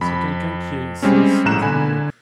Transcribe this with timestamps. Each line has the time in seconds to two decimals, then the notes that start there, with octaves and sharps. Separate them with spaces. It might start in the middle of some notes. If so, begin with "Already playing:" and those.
0.01 F2 B5
1.02 G3 G#3 C4 C#4
1.45 A#1 A2 A#5 F#6 E7
1.62 D3 G#5 B5